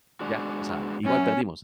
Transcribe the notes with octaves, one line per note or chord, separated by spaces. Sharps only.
G#3 D4 F#4
F#2 C#4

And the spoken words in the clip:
ya, o sea, igual perdimos.